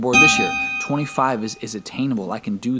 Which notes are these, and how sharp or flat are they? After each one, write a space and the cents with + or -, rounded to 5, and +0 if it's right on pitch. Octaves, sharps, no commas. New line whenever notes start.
G5 +0 D#6 +0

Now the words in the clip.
board this year. 25 is is attainable. I can do